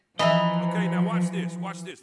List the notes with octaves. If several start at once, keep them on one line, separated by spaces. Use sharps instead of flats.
E3 F3 D#5 E5 A#5 B5